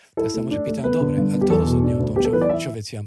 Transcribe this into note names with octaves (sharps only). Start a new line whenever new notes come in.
E4 A4
A3
D4
A3
B3 B4
D3
G2
B3
G4
E2 A4
B2
D4
D2
B3 G4
A4
E3 B4
D5
E4 E5